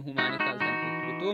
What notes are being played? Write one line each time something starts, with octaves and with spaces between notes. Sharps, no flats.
G#3 D#4 F#4
E4
G#3 D#4 F#4
E3 D#4 F#4
E3
E3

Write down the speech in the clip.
humane kaltan kuttube to